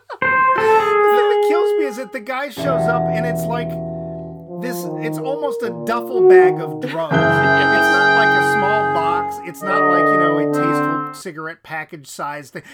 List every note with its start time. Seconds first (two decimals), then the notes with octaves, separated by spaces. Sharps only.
0.22 C5
0.58 A4
0.80 G#4
2.57 E1 E3 B3 C#4 G4 E5
4.49 F3
4.83 D#3
5.20 A#4
5.63 A#2
6.12 F#4
6.41 D#3
7.11 F#1 G#4 E5 G5 G6
9.62 D3 D#5
10.52 C4